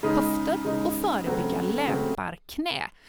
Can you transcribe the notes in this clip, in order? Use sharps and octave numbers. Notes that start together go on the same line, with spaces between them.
C#3 G#3 D#4
C#3 G#3 D#4
C#3 F#3 A3 C4 F#4
C#3 F#3 A3 C4 F#4